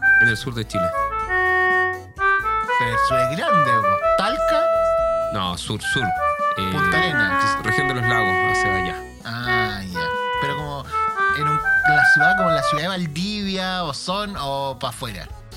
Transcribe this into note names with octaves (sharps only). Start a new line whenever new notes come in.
G5
E5
C#5
A4
F#4
G4
A4
B4
C#5
E5
D5
C#5
D5
E5
E5
E5
G5
F#5
D5
D5
A4
G4
F#4
D4
C#4
F#4
F#4
F#4
B4
A4
G4
A4
G5
F#5
F#5
G5
F#5
E5
D5